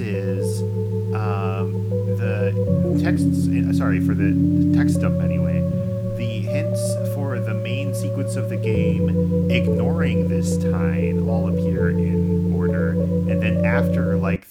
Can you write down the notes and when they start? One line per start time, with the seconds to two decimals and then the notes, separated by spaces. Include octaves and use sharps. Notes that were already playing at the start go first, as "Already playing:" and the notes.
Already playing: G#2 F#3
0.14 B4
0.40 A4
1.91 B4
2.29 B4
2.67 F#2 C#3 F3 C#5
2.84 F4
2.93 D4
3.18 C#4
3.43 C#4
4.19 D4
4.31 C#4
4.44 D4
4.95 C#5
5.72 A2 F#3
6.47 D5
6.72 D5
6.90 D5
6.97 C#5
8.64 A4
8.75 F#2 D3 F3 B4
9.50 C#5
9.67 A4
9.76 B4
10.01 B4
10.27 B4
10.52 B4
10.77 B4
11.02 A4
11.28 C#5
11.53 B4
11.78 F#2 D3 F3 A4
12.54 A4
12.69 C#5
12.80 B4
13.00 C#5
13.05 B4
13.30 C#5
13.56 D5
13.73 B4
13.81 C#5
14.06 B4